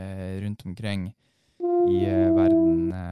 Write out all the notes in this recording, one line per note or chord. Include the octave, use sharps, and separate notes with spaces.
F4
E4